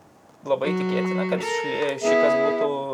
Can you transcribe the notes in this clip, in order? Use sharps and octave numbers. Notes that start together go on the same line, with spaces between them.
F#3 F#4
A4 A#4
B3 E4 G#4 E5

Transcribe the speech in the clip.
labai tikėtina, kad šikas būtų